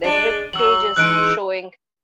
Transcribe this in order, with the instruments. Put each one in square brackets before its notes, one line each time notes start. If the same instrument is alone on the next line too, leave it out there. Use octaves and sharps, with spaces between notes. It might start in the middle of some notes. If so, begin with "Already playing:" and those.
[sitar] G#3 D4
[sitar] F#3 [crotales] E6 F#7
[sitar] E3 G#3 D#4 [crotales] F#6 C#7 D7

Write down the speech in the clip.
Their rib cages showing